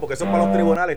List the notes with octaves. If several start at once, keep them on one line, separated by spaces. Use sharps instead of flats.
G2